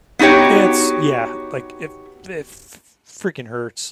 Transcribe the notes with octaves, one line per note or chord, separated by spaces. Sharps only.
B3 D#4 F#4 G4 C#5